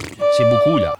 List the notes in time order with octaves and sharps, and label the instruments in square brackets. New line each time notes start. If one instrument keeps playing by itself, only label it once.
[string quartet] D5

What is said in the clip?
c'est beaucoup, là.